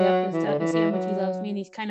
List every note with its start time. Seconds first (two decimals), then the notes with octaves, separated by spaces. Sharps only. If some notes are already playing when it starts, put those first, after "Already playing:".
Already playing: F#3
0.33 E3
0.46 D3
0.59 E3
0.72 E3
0.91 F#3